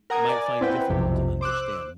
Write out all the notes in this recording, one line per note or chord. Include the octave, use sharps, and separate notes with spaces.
A#4 F#5 A#5 D#6 G#6
D5 G#5 A6
C4 E4 B4 F#5 G5
B1 F2 C3
C5 D6 E6 F#6